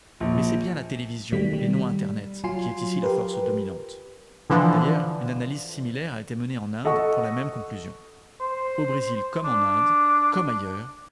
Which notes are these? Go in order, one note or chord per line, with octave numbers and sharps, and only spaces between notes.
A#1
B2 D#3 G3 A3 B6
G3
F#3 F4 G#5 C6 C7
G4 A#4 B4
D3 E3 F3
A4 D#5 F#5 C#6
C5
D4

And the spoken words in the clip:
Mais c'est bien la télévision et non Internet qui est ici la force dominante. D'ailleurs, une analyse similaire a été menée en Inde pour la même conclusion. Au Brésil comme en Inde, comme ailleurs,